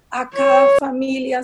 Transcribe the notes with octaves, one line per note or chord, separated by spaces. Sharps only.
C#5